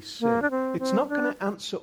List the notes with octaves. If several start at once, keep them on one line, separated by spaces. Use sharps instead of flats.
A#3
D4
C4
C4
C4
D4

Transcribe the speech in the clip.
see. It's not going to answer